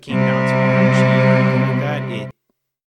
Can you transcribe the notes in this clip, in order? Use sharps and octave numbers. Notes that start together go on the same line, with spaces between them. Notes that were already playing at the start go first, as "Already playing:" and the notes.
C3 G3